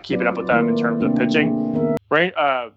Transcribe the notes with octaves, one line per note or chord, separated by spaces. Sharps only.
F#3 C4 D#4 F4 B4 D5
D#3 A3 A#3 E4 A#4 D5
C3 A3 A#3 C4 D4
G#4
D#3 B3 A#4 E5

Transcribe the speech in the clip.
keeping up with them in terms of pitching. Uh,